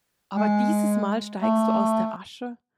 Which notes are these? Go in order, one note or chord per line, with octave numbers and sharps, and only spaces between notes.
G#3
A3